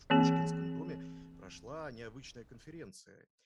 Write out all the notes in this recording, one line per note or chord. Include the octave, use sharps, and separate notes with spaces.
E3 A#3 C4 G#4